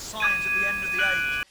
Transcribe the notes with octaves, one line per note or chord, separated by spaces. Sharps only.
D6 G#6 D#7
F#6 D7 F#7